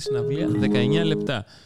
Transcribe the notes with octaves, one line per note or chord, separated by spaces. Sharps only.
G#4
D#3
D#4
G#3
G#4
G#4
D#3